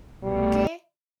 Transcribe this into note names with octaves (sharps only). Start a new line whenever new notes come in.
C2 B2 G3 A3